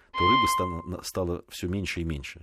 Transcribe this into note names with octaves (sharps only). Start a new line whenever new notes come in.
C6